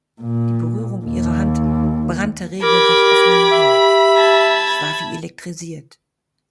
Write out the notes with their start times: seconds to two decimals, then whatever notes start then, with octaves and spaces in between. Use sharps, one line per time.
0.21 A#2
1.05 D#2
2.63 G4 A#4 B5 D6 G#6
3.52 E5
4.16 A5 G#6